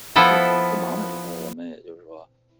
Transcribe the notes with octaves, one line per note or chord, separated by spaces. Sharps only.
F3 B3 E4 A4